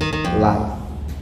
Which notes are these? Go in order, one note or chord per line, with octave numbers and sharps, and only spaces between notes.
D#3
D#3
F2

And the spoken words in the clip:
life.